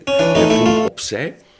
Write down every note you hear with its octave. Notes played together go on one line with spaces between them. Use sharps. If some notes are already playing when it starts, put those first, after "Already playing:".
C#4
E3 D4
A3 D#4
A3 E4
A3 F4